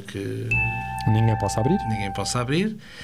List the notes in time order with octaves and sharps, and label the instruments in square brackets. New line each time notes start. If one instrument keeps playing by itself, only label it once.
[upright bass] B1 [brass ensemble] G5 [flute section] A5 [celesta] E7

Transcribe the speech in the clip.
que ninguém possa abrir. Ninguém possa abrir,